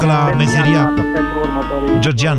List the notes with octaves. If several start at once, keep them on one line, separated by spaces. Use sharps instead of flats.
D#3
A#3
A4
D4
A4
D#4
C#4
C#4
E4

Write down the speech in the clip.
că la deveni meseria- acasă pentru următorii Georgian,